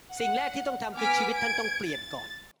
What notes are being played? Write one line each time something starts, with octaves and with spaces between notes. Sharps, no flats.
F#5
B3 G#5 D6 F6 B6 D7
G#6 D7
A6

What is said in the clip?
สิ่งแรกที่ต้องทำคือชีวิตท่านต้องเปลี่ยนก่อน